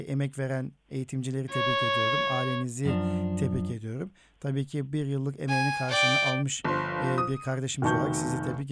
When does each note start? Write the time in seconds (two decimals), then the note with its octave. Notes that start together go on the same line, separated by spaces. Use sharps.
1.51 C#5
2.85 F#2 F3 D4
5.48 G#5
5.90 D5 G5
6.64 G1 F3 C6
7.18 D#6
7.82 F1 B2 D#3 A5 C#6 G6